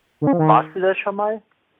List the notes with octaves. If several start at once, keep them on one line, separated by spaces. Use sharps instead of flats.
D3
C#4
F3
D#3